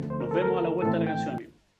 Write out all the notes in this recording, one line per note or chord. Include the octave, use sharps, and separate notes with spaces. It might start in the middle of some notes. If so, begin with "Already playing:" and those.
Already playing: D2 D3 F3 A3 C4
C5
A#4
A4
A#4
A2 E3 A3 C4 A4
G5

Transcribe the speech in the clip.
Nos vemos a la vuelta de la canción, amigos.